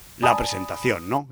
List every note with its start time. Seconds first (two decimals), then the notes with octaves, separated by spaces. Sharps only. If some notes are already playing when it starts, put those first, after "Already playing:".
0.22 D5 G#5 A5 B5 D#6